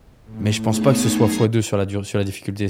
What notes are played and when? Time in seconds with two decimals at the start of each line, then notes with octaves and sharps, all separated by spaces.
0.24 A2
0.68 A3 B3 D#4 G#4 C#5 A5
1.11 F#2 A#5 G#6 A#6 C7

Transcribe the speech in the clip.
mais je pense pas que ce soit x2 sur la, sur la difficulté.